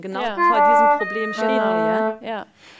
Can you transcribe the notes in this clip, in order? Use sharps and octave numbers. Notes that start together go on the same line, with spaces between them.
F4
D4
D#5
A3